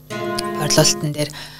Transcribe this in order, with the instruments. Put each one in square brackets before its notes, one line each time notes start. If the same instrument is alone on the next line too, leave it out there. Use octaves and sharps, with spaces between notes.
[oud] G#3 F4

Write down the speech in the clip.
борлуулалтын дээр